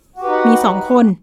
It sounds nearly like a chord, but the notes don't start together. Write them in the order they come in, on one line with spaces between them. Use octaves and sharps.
F#4 G4 B4 D#4 F#5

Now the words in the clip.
มี 2 คน